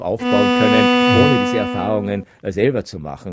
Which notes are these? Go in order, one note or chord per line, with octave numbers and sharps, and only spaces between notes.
B3